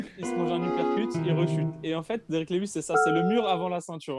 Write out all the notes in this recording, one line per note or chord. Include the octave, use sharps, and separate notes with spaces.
A#3 B3 F4 B4
C#4 G#4
C3 D#3 E3
A4 F#5 E6 F6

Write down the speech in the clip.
il se mange un uppercut, il rechute. Et en fait, Derek Lewis, c'est ça, c'est le mur avant la ceinture.